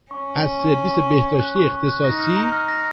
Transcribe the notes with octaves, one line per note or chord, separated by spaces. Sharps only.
C#4 C#6
C#6
C#6
C#6
C#6
C#6
C#6
C#6
F#6
C#6
C#6
F#6
D#4 A#6
F6
A#5
F6
A#6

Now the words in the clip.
از سرویس بهداشتی اختصاصی